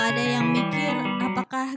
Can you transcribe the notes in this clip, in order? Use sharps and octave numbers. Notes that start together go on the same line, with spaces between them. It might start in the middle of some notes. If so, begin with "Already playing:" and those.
Already playing: C#5
C#3
C#3
E3
G3
D#3
B3
G3
F#3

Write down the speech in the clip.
ada yang mikir apakah